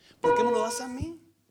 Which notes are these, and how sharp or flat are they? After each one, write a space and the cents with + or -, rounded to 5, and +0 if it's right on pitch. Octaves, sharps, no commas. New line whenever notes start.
B4 -40 A#5 +35